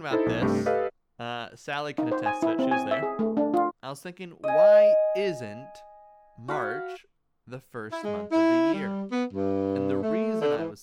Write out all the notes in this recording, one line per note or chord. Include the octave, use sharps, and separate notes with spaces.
D#4 E4 A4 C5
B1
G2 C3 A3 G4
G4 A4 B4 D#5 F5
D#4
C5
G#5
E4
C4
G#5
E5
G#4
A3
D4
F4
D#5 G#5
F#4 F5 B5
E4
G#3
E4
G3
B3
G2
A3
D3
E3